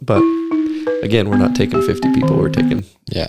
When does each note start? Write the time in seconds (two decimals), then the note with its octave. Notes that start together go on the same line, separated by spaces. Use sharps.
0.16 E4
0.51 D#4
0.87 B4
1.32 B3
1.74 G4
2.03 C4
2.22 D#3
2.57 B3